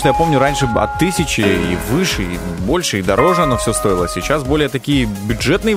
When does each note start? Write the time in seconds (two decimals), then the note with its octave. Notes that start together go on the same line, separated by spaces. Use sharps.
0.02 G#5
0.61 F6
1.43 G1 G#3 E4 G6 D#7 F7
3.18 D#5 C6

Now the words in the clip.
что я помню, раньше от тысячи и выше, и больше, и дороже оно все стоило. Сейчас более такие бюджетные